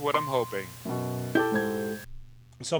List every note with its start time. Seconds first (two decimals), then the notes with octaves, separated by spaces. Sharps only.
0.14 C6
0.85 F#2 B2
1.35 E4 G4 A4 G6
1.52 G#2 C5 G#6